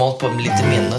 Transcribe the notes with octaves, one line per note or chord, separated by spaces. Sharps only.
D#4 A#5
G3 D#5 G5
A3 B3 F4 G4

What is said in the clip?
har hållit på lite mm. mindre